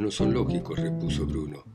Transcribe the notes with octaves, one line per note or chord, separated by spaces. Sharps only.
D2 C3 G3
F3
E3
D2 C3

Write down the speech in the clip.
no son lógicos, repuso Bruno.